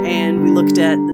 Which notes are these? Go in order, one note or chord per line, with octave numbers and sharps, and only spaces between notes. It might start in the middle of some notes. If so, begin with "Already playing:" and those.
Already playing: G3 B3 A#5
D3